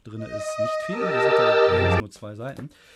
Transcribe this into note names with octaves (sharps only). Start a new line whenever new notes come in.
D#5
G4 A#4 D#5 A5 E6
F#2 F3 G#4 A5 D6